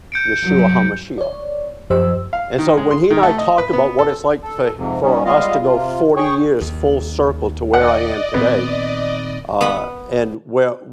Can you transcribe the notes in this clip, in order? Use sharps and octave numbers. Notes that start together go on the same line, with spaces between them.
G6 C#7 D7
C2 G2 F#3
C#5 D5
F#2 F3 G4 C5 D#5 E6
F5
D#3
G#3
C6
D#3
A3
D#5
B4
B3
A4
A4
F2 G#2 C3
D#3 G3 B3 C#4
G3 G#3 B3 F4 D#5 F5
C3 F4
G#4 C#5 G5 C#6
D#2
D5 D#5 F#5 F#6
A#2 D#3 B3 C4
B3 F#5 B5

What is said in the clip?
Yeshua HaMashiach. And so when he and I talked about what it's like for, for us to go 40 years full circle to where I am today, uh, and where